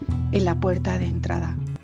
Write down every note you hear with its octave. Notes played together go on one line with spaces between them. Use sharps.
C#4
E2 B2 B3
C#3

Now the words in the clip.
en la puerta de entrada,